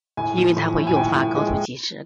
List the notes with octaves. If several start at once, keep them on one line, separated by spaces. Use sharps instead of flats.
A2 G#5
F3
A2
A2
G#5
A2 G5
A2
G#3